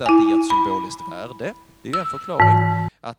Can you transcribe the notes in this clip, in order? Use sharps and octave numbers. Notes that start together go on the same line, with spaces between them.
E4 G#5
B5
E6
G#2 E3